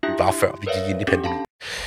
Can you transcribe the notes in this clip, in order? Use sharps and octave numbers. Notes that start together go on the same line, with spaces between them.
D4 E4 F4 G4 E5
C6
A#4 B4 C#5 D5 E5 F5
C#4 D4 G4 A4
F5 A5 B5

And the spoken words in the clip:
den var før vi gik ind i pandemien.